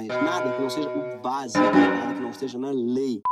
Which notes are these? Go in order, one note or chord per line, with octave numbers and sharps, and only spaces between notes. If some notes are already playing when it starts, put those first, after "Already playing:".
B2
G2
F#2